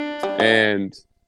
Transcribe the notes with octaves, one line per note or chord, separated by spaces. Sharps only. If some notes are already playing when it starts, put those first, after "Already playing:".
Already playing: D4
G3
F3